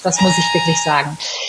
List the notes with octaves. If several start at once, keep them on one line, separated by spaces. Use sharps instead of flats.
G#5 A#5